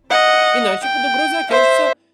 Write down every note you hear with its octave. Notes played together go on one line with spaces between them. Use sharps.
D#5 F#5
G5
C5 E5